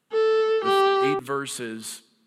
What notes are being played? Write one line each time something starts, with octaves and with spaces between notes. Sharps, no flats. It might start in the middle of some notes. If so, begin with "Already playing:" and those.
A4
G4